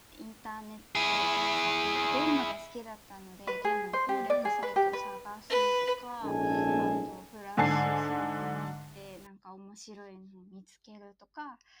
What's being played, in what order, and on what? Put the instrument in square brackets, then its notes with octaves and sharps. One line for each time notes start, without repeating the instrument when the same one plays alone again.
[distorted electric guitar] E4 G#4
[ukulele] B4
G#4
C5
G4
D5
G#4
B4
G4
B4
[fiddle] B4
[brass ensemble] A#1 G#2 C#4 A4 G#5 A5
[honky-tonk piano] G#2 D3 G#5 A5 C7